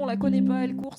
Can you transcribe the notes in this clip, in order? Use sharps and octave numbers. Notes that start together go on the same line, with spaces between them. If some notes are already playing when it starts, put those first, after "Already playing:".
Already playing: G3
C3 G3 C4